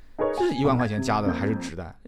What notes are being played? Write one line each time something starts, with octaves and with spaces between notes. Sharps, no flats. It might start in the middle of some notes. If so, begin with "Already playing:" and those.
D#4 G#4 A#4 B4 C#5
G#5
B1
G#6
C3
F2 A#3 G6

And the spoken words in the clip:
这是一万块钱加的还是值的？